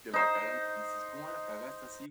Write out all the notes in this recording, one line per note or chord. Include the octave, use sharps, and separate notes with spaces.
D#4 C5